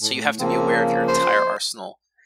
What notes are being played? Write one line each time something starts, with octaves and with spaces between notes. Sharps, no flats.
A2
C#3 F3 A#3 C4
C5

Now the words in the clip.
So you have to be aware of your entire arsenal